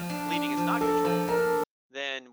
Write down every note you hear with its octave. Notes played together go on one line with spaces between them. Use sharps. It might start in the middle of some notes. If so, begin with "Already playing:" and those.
Already playing: F3
D4
D4
F3
A#3 A4
F3
D4 A#4